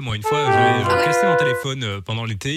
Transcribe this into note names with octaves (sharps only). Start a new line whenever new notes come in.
A4
B2 G4
F4 B4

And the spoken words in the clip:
Moi, une fois, j'avais euh, Ah ouais cassé mon téléphone euh, pendant l'été.